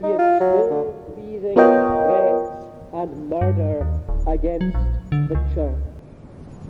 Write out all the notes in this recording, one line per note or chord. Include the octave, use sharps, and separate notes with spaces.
D#4
F4
F#3
D3
B3 F4 A#4 C#5 D#5 G5
G2
D#2
D1
F#3
A#1
D3
C#2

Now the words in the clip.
he is still breathing threats and murder against the church.